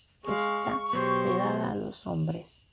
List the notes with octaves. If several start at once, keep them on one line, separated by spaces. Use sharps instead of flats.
G#3 F5 C#6
B2 F#3 B3 G4 C5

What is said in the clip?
está vedada a los hombres,